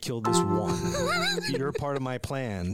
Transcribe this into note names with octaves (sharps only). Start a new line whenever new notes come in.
F3 F4 G4 A5 C6 E6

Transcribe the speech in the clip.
kill this one. You're part of my plan